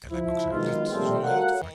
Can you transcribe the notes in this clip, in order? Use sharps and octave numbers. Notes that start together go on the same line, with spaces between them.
F3 E4
D#3 F#3 G#3 B3 D#4 F4
A#2 D#3 F3 G3 A3 C4
F#4 A4 A#4 C#5 F5 F#5